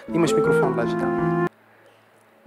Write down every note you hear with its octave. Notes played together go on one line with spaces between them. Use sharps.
A3 E4
C4 A4
E3 A#4
E4 F#4
A3 F4
C4
E3